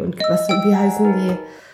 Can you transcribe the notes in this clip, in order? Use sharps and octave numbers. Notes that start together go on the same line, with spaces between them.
D#5 E6
G5 E6
F#5 G#5 A#5
D#4 A#4 B4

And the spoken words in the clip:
Und was, wie heißen die